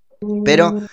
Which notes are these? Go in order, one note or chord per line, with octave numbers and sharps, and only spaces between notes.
G#3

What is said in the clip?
pero